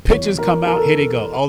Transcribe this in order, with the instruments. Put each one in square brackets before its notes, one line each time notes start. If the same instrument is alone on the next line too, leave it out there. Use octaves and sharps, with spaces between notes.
[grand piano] E2 E3 C#5
A#4
A#4
A4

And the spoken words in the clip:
pitches come out, here they go. Oh,